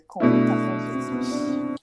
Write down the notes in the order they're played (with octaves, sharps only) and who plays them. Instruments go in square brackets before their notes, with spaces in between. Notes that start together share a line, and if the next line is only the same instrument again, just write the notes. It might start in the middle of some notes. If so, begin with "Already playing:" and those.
[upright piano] B2 A3 E4 [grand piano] D4
[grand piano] C4
B3
D4
C4